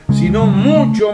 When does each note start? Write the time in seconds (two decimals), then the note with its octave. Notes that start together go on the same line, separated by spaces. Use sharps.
0.09 C#3 G#3
0.26 D2
0.41 C#3 G3
0.53 G3
0.59 C#3
0.64 G#3
0.75 C#3 A3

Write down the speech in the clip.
sino mucho